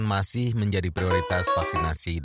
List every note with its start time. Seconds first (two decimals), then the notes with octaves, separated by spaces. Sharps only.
0.98 C4
1.11 B4
1.30 A#4
1.47 C#5
1.61 G4
1.76 F#4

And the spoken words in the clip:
masih menjadi prioritas vaksinasi